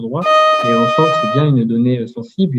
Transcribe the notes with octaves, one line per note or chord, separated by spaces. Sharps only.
D#5
D#5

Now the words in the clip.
droits, mais on sent que c'est bien une donnée sensible.